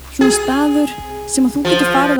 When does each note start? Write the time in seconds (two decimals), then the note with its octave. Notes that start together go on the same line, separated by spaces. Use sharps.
0.21 G#4
1.65 F3